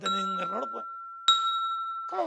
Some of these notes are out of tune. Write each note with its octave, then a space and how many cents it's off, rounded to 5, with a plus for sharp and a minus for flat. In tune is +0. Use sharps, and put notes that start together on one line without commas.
E6 +45
E6 +30